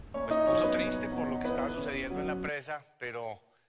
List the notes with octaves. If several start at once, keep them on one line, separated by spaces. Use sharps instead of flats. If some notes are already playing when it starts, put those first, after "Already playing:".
A#3 C#4 C#5
D#4 D#5
F#3 C#4 C#5
B3 B4
B2
E2
B3 E4 B4
C#4
F#3